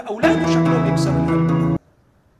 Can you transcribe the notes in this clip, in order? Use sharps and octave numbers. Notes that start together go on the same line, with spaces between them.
E2 E4
E3
C#3 E4
E2
E2
E3
C#3